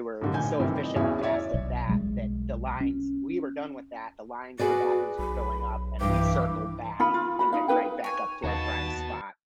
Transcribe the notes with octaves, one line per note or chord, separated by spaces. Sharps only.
A1 G2 D3 D#3
A#1 A2 D#3 G#5 G6
C3 D#3 E3 G3 A3 C4
D5 D#5
B1 E2 B2 C#4 E4 G#4
C#5 D5 E5
B1
B1 G3 G#3
C#4
F#4 G#4 B4 D5
B1 B5
G2 E3 D6
D#4 F4 B5
F4
F#4 B5
D#4 F5
D#4 G4 B4 G5
C#5 G#5
D#2 D#3 F#4 B4 A5